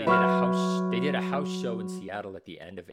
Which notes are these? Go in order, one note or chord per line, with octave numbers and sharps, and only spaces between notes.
F#3 B4 E5 B5 C#6 F6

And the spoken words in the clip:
They did a house they did a house show in Seattle at the end of